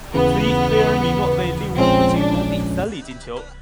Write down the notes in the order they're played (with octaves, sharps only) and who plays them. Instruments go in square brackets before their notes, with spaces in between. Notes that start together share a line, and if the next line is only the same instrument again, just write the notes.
[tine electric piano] D#2 C#3 E3 [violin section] B3
[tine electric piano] A#1 A#2 F3 G#3 C#4 [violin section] C4
[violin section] D4